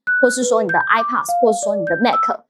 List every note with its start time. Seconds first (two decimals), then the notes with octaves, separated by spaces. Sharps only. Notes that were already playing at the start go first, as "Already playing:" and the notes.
0.07 F#6
0.42 B4
0.69 G6
0.98 D6
1.29 F5
1.63 D5
1.87 G6
2.13 E6